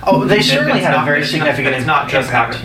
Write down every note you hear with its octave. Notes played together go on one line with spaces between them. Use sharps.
D3 D#3 B3 C4